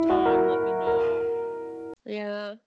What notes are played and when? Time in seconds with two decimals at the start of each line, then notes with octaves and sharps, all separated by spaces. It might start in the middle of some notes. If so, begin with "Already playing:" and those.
Already playing: E4
0.10 F#4
0.26 A#4
0.87 A#4